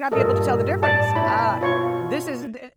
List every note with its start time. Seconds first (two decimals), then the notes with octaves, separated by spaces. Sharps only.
0.12 G2 A#2 A4 A#4 D#5
0.83 A2 D5 A5
1.15 B2 E4 C#5 B5
1.61 F4 C#5 C#6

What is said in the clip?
not be able to tell the difference. Uh, this is